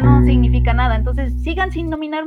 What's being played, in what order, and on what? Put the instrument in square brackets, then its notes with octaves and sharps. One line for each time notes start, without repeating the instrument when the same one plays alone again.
[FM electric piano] B1 B2